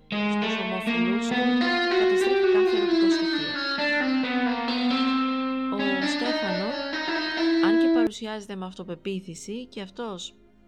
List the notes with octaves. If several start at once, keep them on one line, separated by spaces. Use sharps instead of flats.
G#3
A3
A#3
B3
F4
F#4
G4
F#4
F4
E4
D#4
D4
C#4
D4
C4
B3
A#3
B3
C4
C#4
D4
D#4
D4
C#4
D#4
E4
D#4
E4